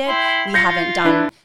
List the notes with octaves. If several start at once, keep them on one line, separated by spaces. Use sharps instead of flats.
E4 G5 C6
F4 G6 A#6 C#7
F4
D4 E4 B4